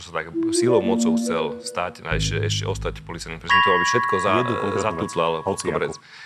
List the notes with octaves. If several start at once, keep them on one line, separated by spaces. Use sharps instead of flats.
E4
F4
D5
A#3
B4
G#1
B5 C#6 G#6 A#6 B6 F7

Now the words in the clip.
sa tak silou mocou chcel stať, a ešte, ešte ostať policajným prezidentom, aby všetko za, zatutlal pod koberec.